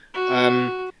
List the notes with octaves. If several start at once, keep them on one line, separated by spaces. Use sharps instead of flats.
F#4